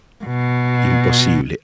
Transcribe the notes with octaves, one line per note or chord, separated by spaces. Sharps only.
B2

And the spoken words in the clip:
imposible.